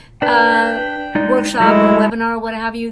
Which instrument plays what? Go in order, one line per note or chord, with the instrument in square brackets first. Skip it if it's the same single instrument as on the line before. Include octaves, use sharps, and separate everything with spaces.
[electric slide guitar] D4 B4 [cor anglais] G5
[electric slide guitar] G#3 D#4 D5
[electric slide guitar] F#3 A3 [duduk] G#3 [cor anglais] E4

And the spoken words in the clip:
uh, workshop or webinar or what have you.